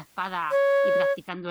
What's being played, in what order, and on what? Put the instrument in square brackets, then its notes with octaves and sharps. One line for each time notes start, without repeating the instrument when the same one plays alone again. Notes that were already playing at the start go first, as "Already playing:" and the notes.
[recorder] C#5